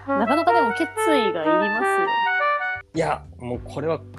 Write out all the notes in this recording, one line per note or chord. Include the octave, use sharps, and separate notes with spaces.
C#4
E5
A#4
F#5
A4
D#4
A5
G4
A#5
F#5
D5
F#5